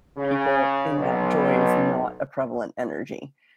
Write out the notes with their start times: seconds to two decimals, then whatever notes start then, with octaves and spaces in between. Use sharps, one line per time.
0.17 C#3
0.96 B1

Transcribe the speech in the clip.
people in that joy is not a prevalent energy.